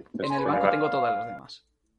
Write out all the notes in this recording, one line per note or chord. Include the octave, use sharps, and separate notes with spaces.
C6
G#5
B4
D5
F5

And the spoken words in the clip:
Pues- en el pues banco vale. tengo todas las demás.